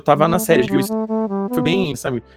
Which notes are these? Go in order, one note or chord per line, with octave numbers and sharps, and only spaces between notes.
G3
A3
A3
G3
A3
A3
G3
B3